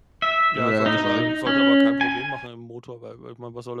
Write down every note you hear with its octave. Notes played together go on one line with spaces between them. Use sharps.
E5
D#4
C#4
G#5